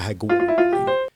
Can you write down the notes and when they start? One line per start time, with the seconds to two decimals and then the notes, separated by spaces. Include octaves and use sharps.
0.29 F4
0.40 F4
0.48 E4
0.58 F4
0.73 G4
0.87 C5